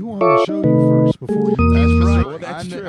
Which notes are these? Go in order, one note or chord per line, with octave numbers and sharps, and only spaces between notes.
F4 A4 C#5 E5 C#6 D6
D#4
C3 D#3 A3 D#4 B4
G3 A3 G#4
E2 A#3 D#6